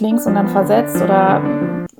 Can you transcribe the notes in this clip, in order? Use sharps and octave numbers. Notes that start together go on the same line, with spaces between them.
D4
F3
B3
D3
D4
F3
B3
D3
D4
F3